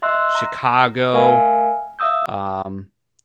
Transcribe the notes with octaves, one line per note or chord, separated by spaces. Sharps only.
D#5 E5 C6 E6 F#6
A#5
A3 A#4 E5 F5 G#5
E5 F5 D#6 E6 G6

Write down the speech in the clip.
Chicago, um,